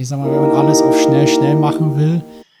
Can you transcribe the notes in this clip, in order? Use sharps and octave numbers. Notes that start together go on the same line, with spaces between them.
A#3 D#4 E4 G4 A#4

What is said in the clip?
Ich sag mal, wenn man alles auf schnell, schnell machen will,